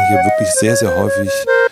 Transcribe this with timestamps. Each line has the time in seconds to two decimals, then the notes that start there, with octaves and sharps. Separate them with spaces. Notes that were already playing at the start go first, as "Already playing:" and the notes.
Already playing: F#5
0.12 C#5
0.24 D#5
0.55 C5
0.65 C#5
0.85 C5
1.06 C#5
1.26 C#5
1.46 A#4 C5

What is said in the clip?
hier wirklich sehr, sehr häufig